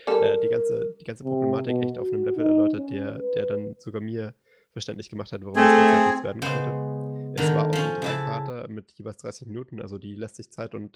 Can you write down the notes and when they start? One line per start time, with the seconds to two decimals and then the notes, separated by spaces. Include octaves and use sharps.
0.07 G3 C#4 A4 A#4
1.24 C3
1.66 B2
1.99 F#4
2.37 D#4
2.77 C#4
3.19 B4
5.56 A3 C4 G#4
6.42 C#3 G#3 B3 C5
7.37 D3 D#3
7.73 F3 C#4
8.02 C#3 E4 A5